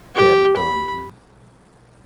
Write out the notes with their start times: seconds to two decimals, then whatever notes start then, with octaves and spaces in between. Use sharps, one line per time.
0.16 G4
0.57 B5